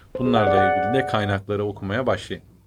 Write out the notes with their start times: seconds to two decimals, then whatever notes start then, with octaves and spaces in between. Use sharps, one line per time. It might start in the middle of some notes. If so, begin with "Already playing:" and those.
0.15 C5
0.26 G#4
0.36 F#5
0.47 D5
0.57 F#5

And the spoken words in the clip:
bunlarla ilgili de kaynakları okumaya başlayın.